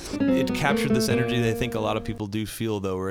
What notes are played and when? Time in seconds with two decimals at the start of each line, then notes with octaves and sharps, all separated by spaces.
0.13 D4
0.20 C#4
0.27 F#3 C4
0.49 B3
0.69 A3 A#3
0.90 A3
1.10 A#2 A#3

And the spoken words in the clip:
it captured this energy that I think a lot of people do feel though, where